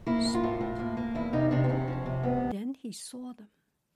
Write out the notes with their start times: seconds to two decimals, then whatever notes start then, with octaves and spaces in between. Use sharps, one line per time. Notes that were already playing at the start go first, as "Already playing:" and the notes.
0.07 A#3 E4
0.25 A2
0.34 F4
0.44 A2
0.61 A2
0.79 A#3
0.97 A#3
1.15 E2 E4
1.33 C3 D#4
1.51 C3 D4
1.64 C4
1.69 E2 C#4
1.88 F3
2.06 C3
2.23 D2 B3